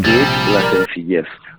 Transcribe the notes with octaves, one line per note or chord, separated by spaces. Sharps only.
A#1 C3 G3 G#6 A6
A#4 D5